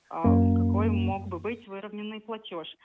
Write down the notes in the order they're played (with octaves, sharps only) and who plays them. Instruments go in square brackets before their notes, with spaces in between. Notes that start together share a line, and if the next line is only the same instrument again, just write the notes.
[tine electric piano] F#2 A#3